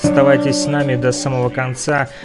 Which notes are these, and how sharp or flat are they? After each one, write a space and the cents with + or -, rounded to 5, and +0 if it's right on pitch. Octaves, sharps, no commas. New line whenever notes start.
F#3 +0 D4 +0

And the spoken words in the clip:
оставайтесь с нами до самого конца.